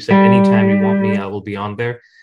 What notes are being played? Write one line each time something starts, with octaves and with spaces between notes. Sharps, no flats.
G3